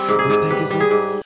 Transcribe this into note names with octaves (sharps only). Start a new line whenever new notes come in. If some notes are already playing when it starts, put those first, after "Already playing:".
Already playing: G3 C4
G#2
G#4
G#2
G3 B4
G3
G#4
G#2